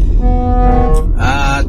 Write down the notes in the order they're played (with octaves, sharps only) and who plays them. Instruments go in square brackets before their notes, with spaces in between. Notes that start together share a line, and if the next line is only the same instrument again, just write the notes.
[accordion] B3
D#3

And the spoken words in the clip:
At